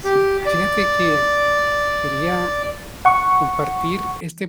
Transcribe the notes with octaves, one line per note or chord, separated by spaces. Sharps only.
G4
D5
F#5 C#6